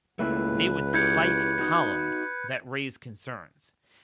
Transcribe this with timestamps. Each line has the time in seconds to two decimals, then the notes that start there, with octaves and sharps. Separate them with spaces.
0.19 C#2 A3 A#3 E4 B4
0.94 E4 G4 G6 G#6 C#7
1.59 D#4 F#4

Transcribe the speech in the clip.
they would spike columns that raise concerns.